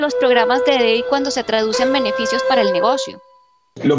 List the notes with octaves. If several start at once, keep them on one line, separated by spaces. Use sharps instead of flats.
B4
B4
C5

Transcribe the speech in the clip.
los programas de DEI cuando se traducen beneficios para el negocio. Lo